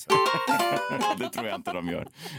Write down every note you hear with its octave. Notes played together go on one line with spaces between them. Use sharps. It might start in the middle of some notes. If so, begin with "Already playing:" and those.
G4 A4 C6
A#4 C5 A#5 C#6
F5 A5 A#5
F4 D5
B4
G#4 C5 G#5